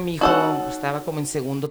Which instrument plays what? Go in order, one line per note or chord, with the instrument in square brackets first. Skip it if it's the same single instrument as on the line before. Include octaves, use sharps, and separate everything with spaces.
[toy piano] D#4 C#5 E6 [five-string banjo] F#4 A4 F#5